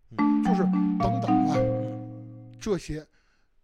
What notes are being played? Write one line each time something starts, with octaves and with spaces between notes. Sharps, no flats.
A3 D4
F#3 G5
A3 D4
A#2 F5
G3 C4 D#4 F#5
A#2 C5